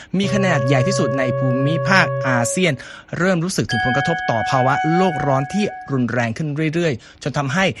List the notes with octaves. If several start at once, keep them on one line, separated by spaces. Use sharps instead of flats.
C3 C#5
F#5 G#6 G7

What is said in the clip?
มีขนาดใหญ่ที่สุดในภูมิภาคอาเซียนเริ่มรู้สึกถึงผลกระทบต่อภาวะโลกร้อนที่รุนแรงขึ้นเรื่อยๆ จนทำให้